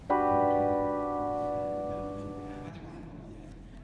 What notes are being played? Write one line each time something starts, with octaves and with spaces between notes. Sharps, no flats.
D4 F#4 G4 B4